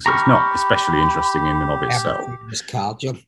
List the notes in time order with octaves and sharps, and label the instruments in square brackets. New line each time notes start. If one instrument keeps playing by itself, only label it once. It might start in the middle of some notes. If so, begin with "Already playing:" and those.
[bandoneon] G4 [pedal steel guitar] A#5 C#6 F6 [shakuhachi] B5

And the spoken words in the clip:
So it's not especially interesting in and of itself. This car, Jon.